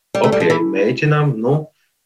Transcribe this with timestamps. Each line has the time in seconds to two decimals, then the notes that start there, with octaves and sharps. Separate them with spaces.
0.15 G3
0.24 A3
0.32 G3
0.40 F3
0.50 E3